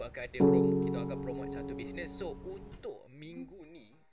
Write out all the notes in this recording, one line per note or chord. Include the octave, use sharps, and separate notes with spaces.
C#3 F#3 A4